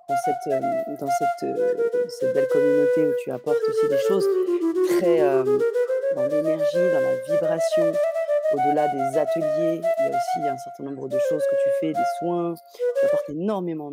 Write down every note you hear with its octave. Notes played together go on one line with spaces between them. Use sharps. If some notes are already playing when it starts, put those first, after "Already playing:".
F5
F#5
E5
F5
E5
F5
F5
B4
A#4
B4
C5
C5
B4
A#4
A4
A4
C#5
A4
G4
F#4
F4
E4
F#4
F4
F4
F#4
G4
G#4
A#4
B4
C5
C#5
D5
D5
D#5
D5
C5
D5
D#5
E5
D#5
D5
D5
E5
E5
D5
D#5
F#5
F#5
F5
E5
E5
D#5
E5
E5
F5
F#5
F5
D5
C5
C#5
F5
B4
C#5
D5